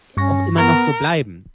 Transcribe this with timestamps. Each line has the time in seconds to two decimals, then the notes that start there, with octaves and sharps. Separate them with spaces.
0.17 G2 C#4 C#6 A#6
0.57 B3 A#4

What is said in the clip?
auch immer noch so bleiben.